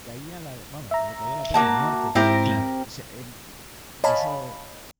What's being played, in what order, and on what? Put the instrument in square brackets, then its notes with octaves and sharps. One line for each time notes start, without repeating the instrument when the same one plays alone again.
[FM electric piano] E5 A#5
[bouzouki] A#3 F#4 A5
[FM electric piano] G#2 E4 A#6 [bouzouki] C4 G4 A#4
[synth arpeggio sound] C#5 D#5 F5 G#5 A5 B5